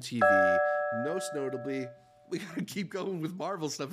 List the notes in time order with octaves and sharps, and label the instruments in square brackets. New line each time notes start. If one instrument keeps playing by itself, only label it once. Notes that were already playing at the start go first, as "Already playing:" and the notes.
[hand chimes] D5 F#5 E6 G#6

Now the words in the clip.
TV. Most notably, we gotta keep going with Marvel stuff.